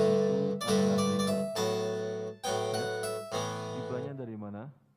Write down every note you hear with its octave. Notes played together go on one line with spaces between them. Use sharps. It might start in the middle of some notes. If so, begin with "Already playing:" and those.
Already playing: G2 D3 A3 E5
D5
G2 D3 A3 E5
D5
D5
E5
A2 F#3 B3 A5
A2 F#3 B3 G5
F#5
E5
A2 E3 B3